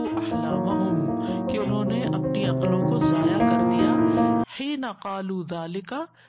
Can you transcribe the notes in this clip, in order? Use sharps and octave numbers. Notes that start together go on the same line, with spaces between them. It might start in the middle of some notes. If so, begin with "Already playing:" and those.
Already playing: D#4
A2
A#3
F#3
D#4
A2
A#3
F#3
C4
C3
F#3
D#3
C4
C3
F#3
D#3
D#4
A2
A#3
F3
D#4
A2
A#3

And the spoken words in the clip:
احلام کہ انہوں نے اپنی عقلوں کو ضائع کر دیا۔ ہی نہ قالو دالکا